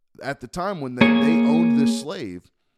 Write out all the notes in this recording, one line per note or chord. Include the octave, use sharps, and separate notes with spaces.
A#3 G#4 C#5